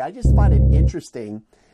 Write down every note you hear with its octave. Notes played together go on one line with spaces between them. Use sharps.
C2 G#2